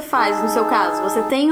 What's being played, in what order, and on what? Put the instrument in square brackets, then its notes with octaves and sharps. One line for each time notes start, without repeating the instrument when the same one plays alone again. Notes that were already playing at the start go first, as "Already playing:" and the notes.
[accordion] D#4 G#4 A5 E6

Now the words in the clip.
faz no seu caso? Você tem